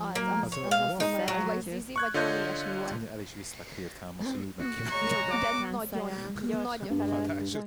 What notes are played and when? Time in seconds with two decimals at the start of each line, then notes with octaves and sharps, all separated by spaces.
0.15 A#3
0.52 C#5
0.71 F5
1.00 D#4
1.28 F#3
1.96 C#6 F#6 G#6
2.14 D3 F4 C#5 D#5 G6
4.60 F#4
4.91 G#3 C#5 A#5 C#6
5.31 D6
6.90 G2